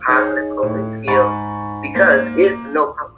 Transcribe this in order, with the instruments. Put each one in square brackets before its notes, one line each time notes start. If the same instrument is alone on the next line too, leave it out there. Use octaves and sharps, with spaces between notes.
[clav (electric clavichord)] D#4 G#4 C#5
[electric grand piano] A2
[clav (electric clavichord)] G#2 [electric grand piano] B5 C#6 A6
[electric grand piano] A#3 C5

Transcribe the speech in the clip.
positive coping skills? Because if no